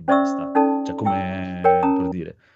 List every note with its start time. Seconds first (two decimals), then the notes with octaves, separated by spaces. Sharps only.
0.08 C#4 C5 D5 E5 C#6 E6
0.55 C#4 D#4 A4 D5 A5
1.05 E4 G5 E6
1.64 A#4 C#5 G5
1.83 C#4 A5 A#5 D#6